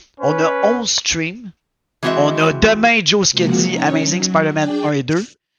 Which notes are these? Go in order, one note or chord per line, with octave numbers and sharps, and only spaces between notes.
C#4 B4
E3 G#3 C4 F#4 D#5 E5
C3 F3 G#3 A#3 F#4
C#4 D#4 C#5
F#3
D4 G#4 D5 G5